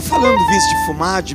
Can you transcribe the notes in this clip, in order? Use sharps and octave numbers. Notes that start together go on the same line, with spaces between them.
A#5
C5
A#5
A5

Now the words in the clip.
falando vício de fumar, de